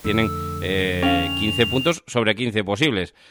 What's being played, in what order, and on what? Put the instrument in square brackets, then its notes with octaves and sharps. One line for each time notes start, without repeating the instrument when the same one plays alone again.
[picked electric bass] F2 D3 A3 [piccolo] E6
[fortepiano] C#4 [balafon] F5 G5 [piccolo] F7